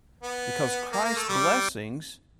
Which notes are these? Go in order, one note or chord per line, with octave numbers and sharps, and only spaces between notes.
B3
A#3
A#3
A3
G3